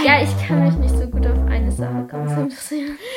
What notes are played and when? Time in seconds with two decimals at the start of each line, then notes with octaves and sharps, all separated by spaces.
0.07 G2
0.49 E3
0.76 C2
1.13 C2
1.78 B2
2.12 D3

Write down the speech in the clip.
Ja, ich kann mich nicht so gut auf eine Sache konzentrieren.